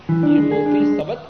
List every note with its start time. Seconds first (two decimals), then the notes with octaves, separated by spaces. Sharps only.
0.09 E3
0.23 D4
0.38 G#3
0.51 G#4
0.66 D4
0.80 G#3